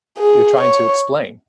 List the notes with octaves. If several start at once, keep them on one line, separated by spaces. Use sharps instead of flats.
G#4
C#5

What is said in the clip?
you're trying to explain.